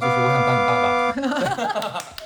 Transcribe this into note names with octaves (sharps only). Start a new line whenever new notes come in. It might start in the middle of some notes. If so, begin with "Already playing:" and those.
B3 F5 D6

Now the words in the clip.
就是我想当你爸爸。